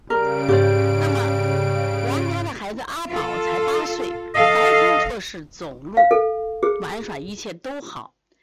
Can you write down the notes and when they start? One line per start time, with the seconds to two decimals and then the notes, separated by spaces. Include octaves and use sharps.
0.10 C#3 G3 A#4 D7
0.49 G#2 G4 C5 D5
3.09 F4 A4
4.34 A4 D#5 F5
5.97 F5
6.11 A4
6.63 G#4